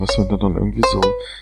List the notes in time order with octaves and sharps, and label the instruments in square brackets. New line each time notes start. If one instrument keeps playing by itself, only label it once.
[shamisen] C#5
C5
B4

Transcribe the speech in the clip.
Was wenn da dann irgendwie so